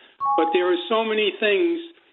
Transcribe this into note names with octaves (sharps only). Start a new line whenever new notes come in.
C#6
G#5
D6